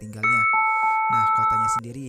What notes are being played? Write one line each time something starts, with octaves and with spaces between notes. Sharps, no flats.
E6 C#7
A5
A5
E6
E6